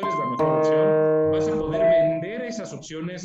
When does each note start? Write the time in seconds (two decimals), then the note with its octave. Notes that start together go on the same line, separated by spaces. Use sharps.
0.03 C6
0.39 D#3
1.73 E5